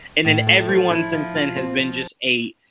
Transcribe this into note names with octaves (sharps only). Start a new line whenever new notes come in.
A2
A3
F3
E4
F3
F4
C4
F3